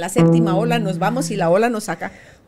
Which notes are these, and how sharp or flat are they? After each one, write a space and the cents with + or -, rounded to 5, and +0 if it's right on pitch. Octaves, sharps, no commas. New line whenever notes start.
E3 +15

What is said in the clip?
la séptima ola nos vamos y la ola nos saca